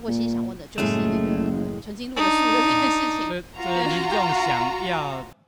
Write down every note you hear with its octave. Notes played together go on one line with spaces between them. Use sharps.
A#2
F#1 F#2 A2 G#3 A3
D4 D#4
F4 F#4 A#5